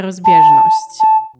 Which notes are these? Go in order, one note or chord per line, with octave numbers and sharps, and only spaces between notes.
A5
A5